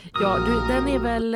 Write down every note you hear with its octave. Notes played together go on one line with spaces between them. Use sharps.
A#1 F3 G3 F#4 A#4 D#6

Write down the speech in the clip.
Ja, du, den är väl...